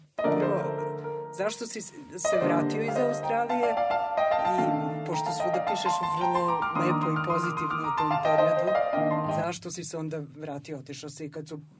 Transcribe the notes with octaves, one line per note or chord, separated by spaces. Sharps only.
D#5
D3 F3 A3 D4 A#4 D5
C5
A#4
A#4
A#4
D#5
D5
D3 G3 A#3 D4 C5
F5
C5 D#5
G5 A#5
F5 A5
D5 F5
D5 F5
F5 A5
D#5 G5
F5 A5
G5
F5 A5
D#3 A3 D4 F5 A5
G5 A#5
F5 A5
D#5 G5
D5 F5
F5 A5
A5 C6
A5 C6
G5 A#5
A5 C6
A#5 D6
D6 F6
D#3 A#3 D4 C6 D#6
A#5 D6
C6 D#6
D6 F6
C6 D#6
D6 F6
C6 D#6
D6 F6
A#5 D6
A5 C6
F5 A5
D#5 G5
C5 D#5
C5
D#5
D5 F5
D#3 A#3 D4 D#5 G5
A5 C6
D#5 G5